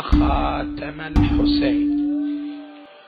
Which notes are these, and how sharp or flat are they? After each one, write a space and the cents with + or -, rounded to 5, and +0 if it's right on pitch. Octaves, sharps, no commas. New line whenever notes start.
D4 +5
D4 -10